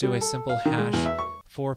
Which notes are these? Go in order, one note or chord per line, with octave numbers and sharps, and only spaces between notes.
G3
A4
F5
D#3
G#3
E2
E5
C#6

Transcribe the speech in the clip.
do a simple hash for